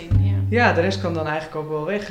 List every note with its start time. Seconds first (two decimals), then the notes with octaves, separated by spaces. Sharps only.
0.11 G2 C#4